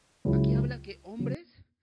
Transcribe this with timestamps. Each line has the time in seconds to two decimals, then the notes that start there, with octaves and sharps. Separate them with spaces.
0.25 C#2 C#3 F#3 C#4 E4
1.19 C#3 F#3